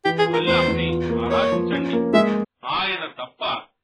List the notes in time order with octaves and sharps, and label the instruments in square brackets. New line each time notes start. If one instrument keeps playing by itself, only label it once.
[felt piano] E3 [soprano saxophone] G4
[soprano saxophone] G#4
[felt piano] F4
[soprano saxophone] A#4
[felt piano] E2 [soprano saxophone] C5
[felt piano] E2
F4
A#3
[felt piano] A#3 [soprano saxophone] C#5
[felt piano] F3
C#4
A#3
[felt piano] G#3 [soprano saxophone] E5